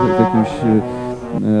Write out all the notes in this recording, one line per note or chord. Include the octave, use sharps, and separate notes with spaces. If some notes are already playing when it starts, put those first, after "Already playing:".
Already playing: F#3
F3
D#3
D3
D#3
B2
A#2